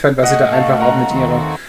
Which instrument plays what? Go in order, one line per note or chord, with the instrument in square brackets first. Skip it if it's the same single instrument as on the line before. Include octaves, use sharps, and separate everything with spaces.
[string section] A2 A3 C#4 F#4 [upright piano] D#5 F#5
[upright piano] F5 A5
F#5 A#5
[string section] D#2 D#3 A3 C4 F#4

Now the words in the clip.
fand, was sie da einfach auch mit ihrer